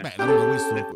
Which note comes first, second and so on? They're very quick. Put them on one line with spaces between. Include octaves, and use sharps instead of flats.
G4 D#4 C#4 A4